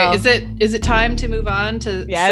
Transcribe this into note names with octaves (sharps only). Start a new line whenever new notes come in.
G#1 A2
D1
C#2 A#2